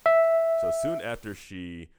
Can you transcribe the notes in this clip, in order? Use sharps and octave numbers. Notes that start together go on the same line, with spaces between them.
E5